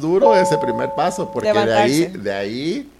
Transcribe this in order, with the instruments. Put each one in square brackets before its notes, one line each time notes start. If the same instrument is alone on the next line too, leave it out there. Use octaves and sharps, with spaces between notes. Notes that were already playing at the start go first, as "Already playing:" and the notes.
[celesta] C#5 A5